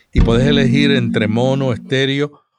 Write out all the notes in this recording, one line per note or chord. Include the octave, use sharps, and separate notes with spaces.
F#3 A#3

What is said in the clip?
Y puedes elegir entre mono, estéreo